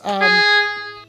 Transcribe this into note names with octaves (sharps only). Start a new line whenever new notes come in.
G#4